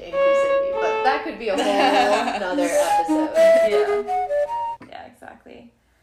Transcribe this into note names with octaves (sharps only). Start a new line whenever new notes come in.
C#5
A4
D4
D5
G#5
D#4
E5
G#4
G#4
F#5
D5
A#5